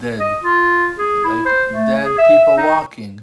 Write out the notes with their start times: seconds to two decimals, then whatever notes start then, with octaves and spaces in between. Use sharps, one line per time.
0.20 D#5
0.43 F4
0.99 G#4
1.24 E4
1.46 C5
1.69 A3
2.03 G#4
2.18 E5
2.44 E5
2.57 D#4